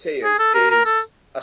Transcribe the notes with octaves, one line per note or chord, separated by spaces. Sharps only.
G#4
A4
A#4
A#4
A4